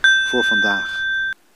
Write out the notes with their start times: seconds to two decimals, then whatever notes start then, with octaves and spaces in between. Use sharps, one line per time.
0.04 G6